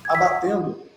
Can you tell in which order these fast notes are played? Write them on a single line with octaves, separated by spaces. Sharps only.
G#6 E6 B6